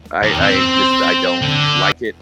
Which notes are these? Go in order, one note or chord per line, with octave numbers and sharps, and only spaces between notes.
D#2
C4
D3